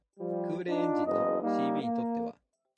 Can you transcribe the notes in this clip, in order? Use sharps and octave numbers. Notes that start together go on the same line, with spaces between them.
F3 G3
D4 D#4 F4
F#1 E2 D#5
G3 A#3 D#4
A#3